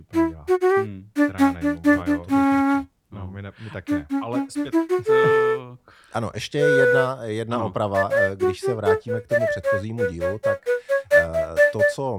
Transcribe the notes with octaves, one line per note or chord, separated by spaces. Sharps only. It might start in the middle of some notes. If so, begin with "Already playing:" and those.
E4
F#4
F#4
G4
D4
C#4
D4
D4
D4
C#4
D4
C#4
C#4
D4
E4
F#4
A4
B4
D5
C#5
D5
F#4
G4
A4
B4
D5
E5
D5
C#5
B4
C#5
C#5
B4
C#5
D5
E5
D5
D5